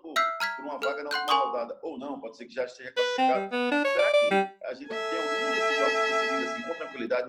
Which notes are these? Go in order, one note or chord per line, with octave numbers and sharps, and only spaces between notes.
E5 E6 F6 G6 B6 C7
A#5 F6 G#6 B6
A4 F6
F#5 C6 F#6 G6
A#4 G#5 C6 C#6 D#6 G7
B4
C4
G3
B3
D4
C#5
D5
D5
G3
A4 E5 G#5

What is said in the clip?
por por uma vaga na última rodada, ou não, pode ser que já esteja classificado. Será que a gente tem algum desses jogos que você diz assim, com tranquilidade,